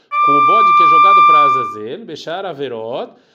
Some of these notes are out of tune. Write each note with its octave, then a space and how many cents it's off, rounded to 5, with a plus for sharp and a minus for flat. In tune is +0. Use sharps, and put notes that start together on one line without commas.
D6 +15